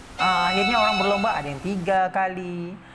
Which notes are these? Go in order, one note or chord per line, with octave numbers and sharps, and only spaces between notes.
F#5 E6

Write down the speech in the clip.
Ah, akhirnya orang berlomba ada yang tiga kali,